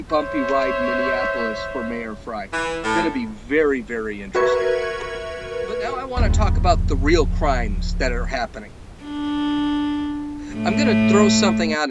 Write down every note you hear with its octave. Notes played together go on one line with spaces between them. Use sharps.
C5 C#5 E5
E3
A2
F#4 A#4 B4 E5 C#6 G#6
D1 F2
D4
A2 A3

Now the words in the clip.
bumpy ride in Minneapolis for Mayor Frey. Going to be very very interesting. But now I want to talk about the real crimes that are happening. I'm going to throw something out